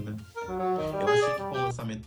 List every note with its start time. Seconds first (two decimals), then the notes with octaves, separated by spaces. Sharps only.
0.36 A#4
0.48 F#3
0.59 F#3
0.77 D#3
0.93 G3
1.06 G#4
1.22 D5
1.39 G3
1.54 G4